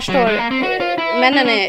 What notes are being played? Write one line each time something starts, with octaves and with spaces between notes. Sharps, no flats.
F#3
G#3
A#3
C4
F#4
F4
E4
D4
C#4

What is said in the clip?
står, eh, männen är,